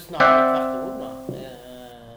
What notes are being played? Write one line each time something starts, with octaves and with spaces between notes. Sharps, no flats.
C4 C5 D5 E5 F#5